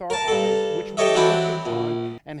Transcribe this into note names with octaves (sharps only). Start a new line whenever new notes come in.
A#4 A5
G2 A4
G4 A4 C#5 D#5 E5
E3 F#3 C4 D4 E4 G5
A#1